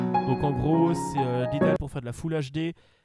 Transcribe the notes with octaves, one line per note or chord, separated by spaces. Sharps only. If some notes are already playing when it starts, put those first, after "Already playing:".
Already playing: B2 F#3
G#5
G#5
C#3 F3 A#5
A#5
G#5
D#5
B2 F#3 C#5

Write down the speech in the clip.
Donc en gros, c'est euh, l'idéal pour faire de la Full HD,